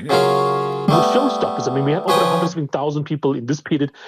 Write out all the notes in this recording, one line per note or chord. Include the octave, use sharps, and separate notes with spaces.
C#3 F#3 C#4 F4 A#4
G3 A3 B3
F3 C#4 B4 G5 D#6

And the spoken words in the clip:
Yeah. It was showstoppers. I mean, we had over 100,000 people in this period,